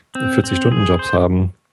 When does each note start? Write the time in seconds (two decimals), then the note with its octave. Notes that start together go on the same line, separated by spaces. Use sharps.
0.15 C4
0.44 C4
0.72 G#4
0.99 C5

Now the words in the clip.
40-Stunden-Jobs haben